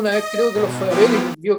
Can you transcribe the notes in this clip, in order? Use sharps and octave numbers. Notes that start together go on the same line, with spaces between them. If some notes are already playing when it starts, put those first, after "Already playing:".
D#5
G#2 B2
F3 A#3 B3 E4 F4 G4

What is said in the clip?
una vez creo que lo fue a ver y vio